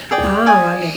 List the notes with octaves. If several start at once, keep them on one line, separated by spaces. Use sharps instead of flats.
G#4 D5 G5
D5 G#5 D#6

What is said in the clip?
Ah, vale.